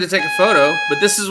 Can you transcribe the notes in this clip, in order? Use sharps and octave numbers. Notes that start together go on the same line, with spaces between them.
G#5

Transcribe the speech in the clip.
to take a photo, but this is